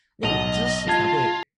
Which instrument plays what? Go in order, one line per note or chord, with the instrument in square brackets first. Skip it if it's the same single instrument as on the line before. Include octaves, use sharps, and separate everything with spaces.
[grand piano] B1 F7 [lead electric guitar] D#5
[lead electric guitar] F4 [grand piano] A5 G#6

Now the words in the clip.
那个知识才会